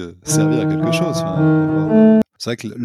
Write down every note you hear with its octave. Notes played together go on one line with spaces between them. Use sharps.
D#3
E3
D#3
A3